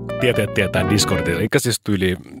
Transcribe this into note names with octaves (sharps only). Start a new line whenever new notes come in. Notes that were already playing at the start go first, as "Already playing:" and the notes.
Already playing: A#1 A#2 G3
D5
E5
D5
C#5
D5
F#1 E2 D3 A#3 C#4 E5
F#4
G4
F#4
C#5
B4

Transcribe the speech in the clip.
tieteet tietää Discordilla, eli siis tyyli